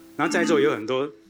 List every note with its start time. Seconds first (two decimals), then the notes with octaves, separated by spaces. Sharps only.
0.24 D4
0.30 A3
0.37 C#4
0.44 D#4
0.50 E4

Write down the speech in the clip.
然后在座有很多